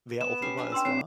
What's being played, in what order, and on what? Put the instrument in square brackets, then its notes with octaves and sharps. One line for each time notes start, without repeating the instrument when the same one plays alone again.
[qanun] B3 [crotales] E7
[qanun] C#4 G4 [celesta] C7
[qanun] C#4 D4 B4
[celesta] G5 C6 E6
[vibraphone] C4 [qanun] D4 G4 E5 [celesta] C#5 [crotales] C7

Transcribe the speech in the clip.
Wer auch immer es war?